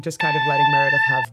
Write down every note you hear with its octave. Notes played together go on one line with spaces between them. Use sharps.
A5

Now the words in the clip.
just kind of letting Meredith have